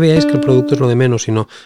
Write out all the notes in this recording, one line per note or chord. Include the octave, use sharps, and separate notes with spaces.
D4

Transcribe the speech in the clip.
veáis que el producto es lo de menos, sino